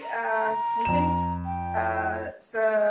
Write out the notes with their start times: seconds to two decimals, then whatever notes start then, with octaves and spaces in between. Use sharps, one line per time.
0.01 A#5
0.85 F2 E7
1.45 G5